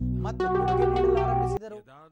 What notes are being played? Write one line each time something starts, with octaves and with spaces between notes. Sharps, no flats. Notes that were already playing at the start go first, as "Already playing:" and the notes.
Already playing: B1 B2
F#4
G4
F#4
G4
F#4
G4